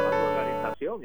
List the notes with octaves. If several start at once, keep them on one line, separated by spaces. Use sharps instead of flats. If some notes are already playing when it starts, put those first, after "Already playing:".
Already playing: G2 D3 F#3 A3 B4 C#5
A4